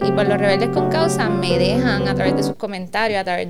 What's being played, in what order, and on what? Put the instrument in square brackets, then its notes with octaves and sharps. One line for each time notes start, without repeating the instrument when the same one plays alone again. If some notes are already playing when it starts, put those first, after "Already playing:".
[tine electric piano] C#3 F#3 A3 C4 [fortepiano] G4
[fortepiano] F#4
G4
[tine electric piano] C#3 F#3 A3 C#4 [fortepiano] F#4
[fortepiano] G4
F4
[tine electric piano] C#2 C#3 F#3 [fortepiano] B3
[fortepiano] C4
B3
[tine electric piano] D3 G3 B3 D#4 [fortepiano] C#4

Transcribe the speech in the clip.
Y por los rebeldes con causa me dejan a través de sus comentarios, a través